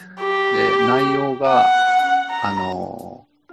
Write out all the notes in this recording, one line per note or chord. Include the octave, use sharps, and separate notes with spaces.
G4
F#5
A#5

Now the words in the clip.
で、内容が、あの、